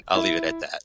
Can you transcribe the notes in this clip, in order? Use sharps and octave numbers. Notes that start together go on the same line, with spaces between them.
E4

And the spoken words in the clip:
I'll leave it at that.